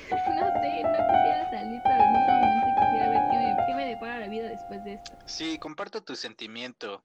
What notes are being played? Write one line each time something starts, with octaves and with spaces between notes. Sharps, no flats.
F#5
G5
F5
F5
E5
F5
G5
F#5
G5
G#5
G5
F#5
G5
G5
G#5
G5
F#5
G#5
G5
F#5
F5